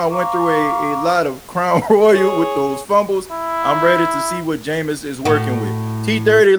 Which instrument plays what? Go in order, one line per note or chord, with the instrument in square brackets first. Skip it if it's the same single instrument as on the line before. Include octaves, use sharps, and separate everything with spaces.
[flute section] F5 A#5 C#6 D6
[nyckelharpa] G#4 C#5
[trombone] E4
[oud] A2 F#4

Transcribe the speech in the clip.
I went through a, a lot of Crown Royal with those fumbles. I'm ready to see what Jameis is working with. T30,